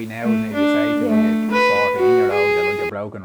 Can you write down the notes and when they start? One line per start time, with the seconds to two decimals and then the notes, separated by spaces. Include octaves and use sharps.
0.22 A3
0.54 D4
1.09 A3
1.52 B4
1.96 F#4
2.33 G#4